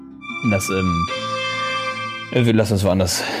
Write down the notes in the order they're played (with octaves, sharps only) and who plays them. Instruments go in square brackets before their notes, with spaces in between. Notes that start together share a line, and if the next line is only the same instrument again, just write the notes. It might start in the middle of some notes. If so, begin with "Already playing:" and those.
[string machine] D6
[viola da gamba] C5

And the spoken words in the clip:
das? Ähm, äh, wir lassen uns woanders